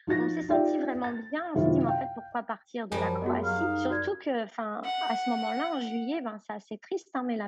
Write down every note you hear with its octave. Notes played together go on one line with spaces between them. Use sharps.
F3 D#4 F#4 A6 A#6
D#4 F4 G4 D5 E5 G5
A6
F#2 C3 D#3 E4 F4
F5 G5
F#2 F3 G3 G#5
B3 F#4 G#4 D#5
F#3 F5
D#4
F#4 D5 G#6
F#5